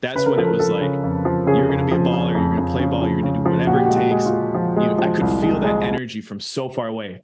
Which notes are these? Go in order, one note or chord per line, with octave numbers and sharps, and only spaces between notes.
C#3 B4
A#4
F3 A4
A#4
F3 A4
C#3
F2
F3
C#3 G#4
F2
F3
F3
F2
F2
C#3
F3
C#3
F3
A#2 F#4
G4
F#4
G#3
F#4
G#3
F4
G#3
F3
G#3
F3
C2
G#3
G#3